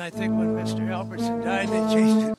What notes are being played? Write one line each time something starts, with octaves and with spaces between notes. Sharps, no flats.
A1 A2 A3
A1 A2 A#3
A3